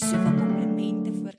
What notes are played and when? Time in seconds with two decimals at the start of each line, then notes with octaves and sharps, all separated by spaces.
0.02 A3
0.13 F#3
0.25 D3
0.37 A#3
0.49 G3